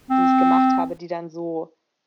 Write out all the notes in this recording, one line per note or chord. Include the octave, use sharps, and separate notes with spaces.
C4